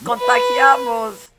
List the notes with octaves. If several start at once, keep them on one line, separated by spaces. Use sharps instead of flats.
B4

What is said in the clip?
contagiamos.